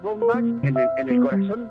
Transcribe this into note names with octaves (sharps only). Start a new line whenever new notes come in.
A#4
A#3
C#3
E5
B3
G3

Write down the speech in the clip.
bombas en el, en el corazón